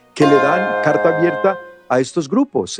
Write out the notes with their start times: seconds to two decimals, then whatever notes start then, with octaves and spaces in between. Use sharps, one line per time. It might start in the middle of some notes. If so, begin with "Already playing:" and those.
0.22 G#2 F4 C5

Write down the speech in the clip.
que le dan carta abierta a estos grupos.